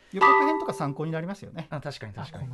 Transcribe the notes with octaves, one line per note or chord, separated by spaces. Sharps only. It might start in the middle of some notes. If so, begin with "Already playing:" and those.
G4 A5 B5 D6 D#6 B6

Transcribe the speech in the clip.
予告編とか参考になりますよね。あ確かに確かに。